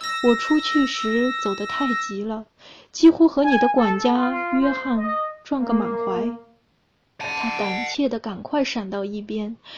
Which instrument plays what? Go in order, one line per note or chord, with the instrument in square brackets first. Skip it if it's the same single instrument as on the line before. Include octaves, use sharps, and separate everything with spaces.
[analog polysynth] E6 A#6
[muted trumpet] G#5
A4
F4
C5
D#5
[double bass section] A#3
[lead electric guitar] F#5 A5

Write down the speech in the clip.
我出去时走得太急了，几乎和你的管家约翰撞个满怀。他胆怯地赶快闪到一边，